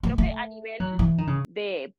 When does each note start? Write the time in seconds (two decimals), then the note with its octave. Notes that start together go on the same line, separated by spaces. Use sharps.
0.03 A3
0.18 A3
0.80 F#3
0.99 E3
1.18 D#3
1.27 C#3